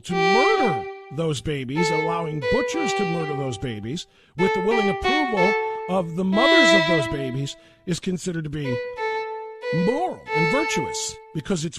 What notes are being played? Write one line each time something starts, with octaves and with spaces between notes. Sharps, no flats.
G4
A4
B4
G4
A4
G4
F#4
A4
E4
B4
A4
B4
A4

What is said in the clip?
to murder those babies, allowing butchers to murder those babies with the willing approval of the mothers of those babies is considered to be moral and virtuous because it's